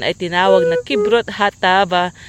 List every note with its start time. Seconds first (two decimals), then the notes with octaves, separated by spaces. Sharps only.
0.46 B4
0.92 G#4